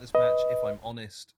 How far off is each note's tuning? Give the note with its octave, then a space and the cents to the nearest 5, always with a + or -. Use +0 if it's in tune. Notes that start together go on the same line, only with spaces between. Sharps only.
B4 +0 D#5 +15